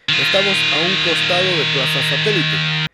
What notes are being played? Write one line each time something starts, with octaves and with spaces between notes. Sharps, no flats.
D#3 F4